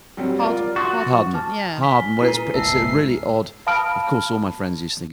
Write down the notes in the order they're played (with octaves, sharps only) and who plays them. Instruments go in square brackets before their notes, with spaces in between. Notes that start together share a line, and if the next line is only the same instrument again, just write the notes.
[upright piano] F#3 G3 C4
F4 A#4 D5
[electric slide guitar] F#4 [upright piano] C6 D#6 A6
[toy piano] A5 D6 [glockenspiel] F6 A6
[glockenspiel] G#5 B6 G7
[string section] A#2 [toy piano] E4 A4 B4 [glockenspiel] A#5 C7 D#7
[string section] G#1 C#2 C7 [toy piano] E5 A5 [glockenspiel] E6
[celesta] F5 A5 B5 D#6 F6 D7